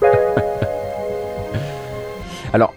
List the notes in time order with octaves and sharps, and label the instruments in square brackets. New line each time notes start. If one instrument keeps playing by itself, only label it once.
[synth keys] G#4 B4 C#5 D#5 F5 G#5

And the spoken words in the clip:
Alors,